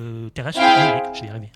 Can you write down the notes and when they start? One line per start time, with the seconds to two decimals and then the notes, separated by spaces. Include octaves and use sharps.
0.57 C4 E4 G#4 F5 G5